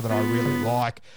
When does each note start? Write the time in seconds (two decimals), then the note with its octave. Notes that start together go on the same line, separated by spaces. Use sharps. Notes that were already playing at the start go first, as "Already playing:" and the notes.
0.10 B3 F4
0.45 C#3